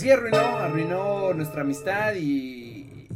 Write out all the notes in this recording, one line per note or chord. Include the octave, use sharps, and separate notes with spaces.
C#3 A4 D#5 D#6 E7